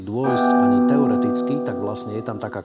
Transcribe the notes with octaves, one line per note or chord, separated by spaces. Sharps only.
B2 E3 B3 G4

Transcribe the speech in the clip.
dôjsť ani teoreticky, tak vlastne je tam taká